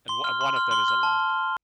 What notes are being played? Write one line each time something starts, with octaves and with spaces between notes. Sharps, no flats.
C6 G7
F6
C6
F6
C6 G7
F6
A5